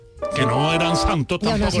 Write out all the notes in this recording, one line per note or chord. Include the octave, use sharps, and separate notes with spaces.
D5
A3
G4
E4
D5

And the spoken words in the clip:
que no eran santos tampoco.